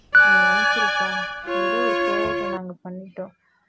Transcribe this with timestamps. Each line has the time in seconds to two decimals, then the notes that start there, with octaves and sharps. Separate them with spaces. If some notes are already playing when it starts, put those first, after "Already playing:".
0.15 D5 G#5 F#6
1.44 F4 C#5